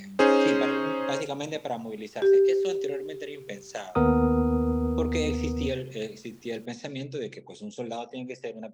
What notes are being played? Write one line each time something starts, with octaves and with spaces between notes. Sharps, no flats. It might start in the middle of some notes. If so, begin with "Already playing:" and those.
C#4 D#4 G#4 C5
G4
D#2 B3 A#4 D#6